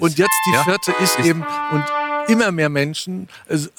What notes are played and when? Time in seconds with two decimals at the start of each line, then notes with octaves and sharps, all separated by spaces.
0.23 A5 C6
0.87 D#4 F#4 G#4 B4
1.40 D4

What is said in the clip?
Und, und jetzt die ja? vierte ist, ist eben, und immer mehr Menschen äh,